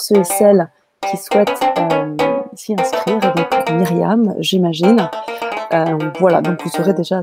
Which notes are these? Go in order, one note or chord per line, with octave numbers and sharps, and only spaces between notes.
F3
G3
G3
A#3 C4
B3 C#4
C4 D4
C4 D4
B3 C#4
B3 C#4
A#3 C4
A3 B3
A3 B3
A#3 C4
B3 C#4
A#3 C4
A#3
A#3 C4
A3 B3
A3
A#3
A#3
G#3
A3
G#3
G3
F3
E3
E3
D#3
D3
D#3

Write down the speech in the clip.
ceux et celles qui souhaitent euh, s'y inscrire. Et donc Myriam, j'imagine. Euh, voilà, donc vous aurez déjà